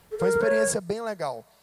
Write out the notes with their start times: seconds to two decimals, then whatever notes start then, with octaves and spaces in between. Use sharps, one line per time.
0.11 A4
0.18 A#4
0.42 C#5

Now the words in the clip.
Foi uma experiência bem legal,